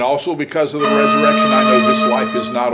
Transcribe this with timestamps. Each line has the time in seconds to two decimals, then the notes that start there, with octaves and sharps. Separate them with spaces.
0.80 A3 D#5